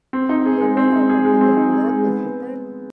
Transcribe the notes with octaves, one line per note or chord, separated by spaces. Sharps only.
C4
D#4
G#4
G#3
C4
D#4
G#4
G#3
C4
D#4
G#4
G#3
B3